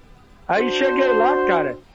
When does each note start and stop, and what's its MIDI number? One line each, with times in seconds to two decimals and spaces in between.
0.56 1.77 62
0.56 1.77 66
0.56 1.77 72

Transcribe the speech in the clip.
Aí cheguei lá, cara,